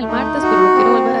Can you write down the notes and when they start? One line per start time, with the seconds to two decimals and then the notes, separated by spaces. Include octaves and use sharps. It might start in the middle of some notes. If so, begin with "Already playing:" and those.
Already playing: A3
0.08 D#4
0.42 F#4
0.75 C4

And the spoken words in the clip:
el martes, pero lo quiero volver a